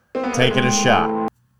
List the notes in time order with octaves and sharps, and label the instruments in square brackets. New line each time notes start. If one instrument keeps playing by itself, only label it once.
[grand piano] C4
B3
A#3
A3
[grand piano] G#3 [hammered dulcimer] C4
[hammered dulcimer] A2
E3
A3
C4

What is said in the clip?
taking a shot,